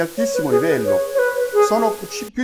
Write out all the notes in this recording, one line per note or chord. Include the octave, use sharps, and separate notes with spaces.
C#5
B4
G#4
B4
C#5
C#5
B4
G#4